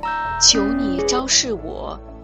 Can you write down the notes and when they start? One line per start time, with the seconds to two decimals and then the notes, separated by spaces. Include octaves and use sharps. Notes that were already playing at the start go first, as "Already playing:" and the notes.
0.03 A#5 E6 G6
0.55 C#4
0.99 G#4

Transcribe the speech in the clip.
求你昭示我，